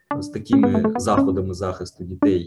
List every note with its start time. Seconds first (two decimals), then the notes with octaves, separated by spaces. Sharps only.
0.11 D4
0.53 C#4
0.63 B3
0.74 A3
0.84 A3
0.95 B3
1.17 C#4
2.22 D4